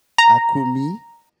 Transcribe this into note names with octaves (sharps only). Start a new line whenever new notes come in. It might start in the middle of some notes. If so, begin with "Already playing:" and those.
A#5